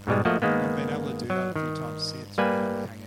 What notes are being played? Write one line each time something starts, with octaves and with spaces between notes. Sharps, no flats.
G#2 B2 G3 G#3
F3 A3 A#3 F#4 D#5
D#3 G#3 A#3 B3
F#3
D#3
G3 A#3 B4 G#5